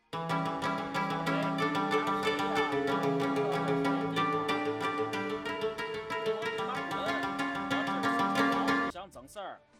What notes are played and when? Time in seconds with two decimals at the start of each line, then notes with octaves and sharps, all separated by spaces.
0.13 E3
0.29 G3 C#4 E4
0.45 E3
0.62 G3 C#4 E4
0.78 E3
0.94 G3 C#4 E4
1.10 E3
1.26 G3 C#4 E4
1.42 G3
1.58 D4 A4 D5
1.75 G3
1.91 D4 A4 D5
2.07 G3
2.23 D4 A4 D5
2.39 G3
2.55 D4 A4 D5
2.72 C#3
2.87 E3 G3 C#4
3.03 C#3
3.20 E3 G3 C#4
3.36 C#3
3.52 E3 G3 C#4
3.68 C#3
3.84 E3 G3 C#4
4.01 A2
4.16 G3 D4 G4 D5
4.32 A2
4.48 G3 D4 G4 D5
4.65 A2
4.80 G3 D4 G4 D5
4.98 A2
5.13 G3 D4 G4 D5
5.29 A3
5.45 E4 A#4
5.61 A3
5.78 E4 A#4
5.94 A3
6.10 E4 A#4
6.26 A3
6.42 E4 A#4
6.58 G3
6.75 C#4 F4 C#5
6.91 G3
7.06 C#4 F4 C#5
7.23 G3
7.39 C#4 F4 C#5
7.55 G3
7.71 C#4 F4 C#5
7.87 G3
8.03 A#3 C#4 F4
8.19 G3
8.35 A#3 C#4 F4
8.52 G3
8.68 A#3 C#4 F4